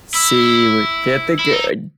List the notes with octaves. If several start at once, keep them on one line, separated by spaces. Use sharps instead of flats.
E4
E4
D#4